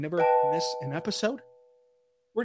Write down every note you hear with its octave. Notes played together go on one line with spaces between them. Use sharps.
B4 D#5 G5 A5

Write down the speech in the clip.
never miss an episode. We're